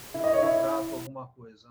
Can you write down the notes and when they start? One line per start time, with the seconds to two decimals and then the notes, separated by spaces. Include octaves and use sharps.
0.14 E4
0.24 D#5
0.33 C#5
0.43 E4